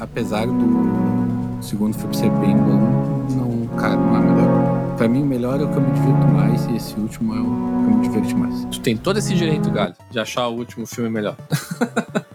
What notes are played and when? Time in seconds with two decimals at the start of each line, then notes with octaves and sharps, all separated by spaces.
0.14 A#2 F#3 B3
1.92 C#3 E3 G#3 C#4
3.69 C3 F3 A#3 C#4
5.46 D3 F3 A3 C#4
7.24 A#2 F#3 B3
9.00 C#3 E3 G#3